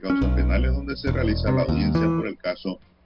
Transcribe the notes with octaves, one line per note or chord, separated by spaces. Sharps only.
C#4
B1
E1
C3
D#2
E3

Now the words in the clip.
causas penales donde se realiza la audiencia por el caso